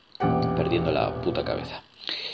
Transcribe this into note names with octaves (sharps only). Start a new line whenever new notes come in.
E1 A1 A#2 G4 F#5